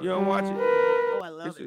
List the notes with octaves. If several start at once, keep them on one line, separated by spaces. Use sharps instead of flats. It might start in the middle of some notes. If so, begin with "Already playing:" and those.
G3
A#4 B4